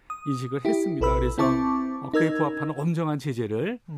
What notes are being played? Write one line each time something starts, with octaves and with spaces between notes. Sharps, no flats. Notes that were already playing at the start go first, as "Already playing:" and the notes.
D#6
E4 G4
A#1 A4 B4 B5 E6
C4 E4 A5 C#6 D6
D#4 A#4 E6 G#6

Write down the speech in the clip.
인식을 했습니다. 그래서 음. 어, 그에 부합하는 엄정한 제재를 음.